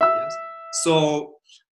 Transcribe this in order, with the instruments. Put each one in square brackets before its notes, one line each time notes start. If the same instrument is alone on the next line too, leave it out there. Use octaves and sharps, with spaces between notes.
[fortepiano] E5 E6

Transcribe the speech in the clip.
Yes. So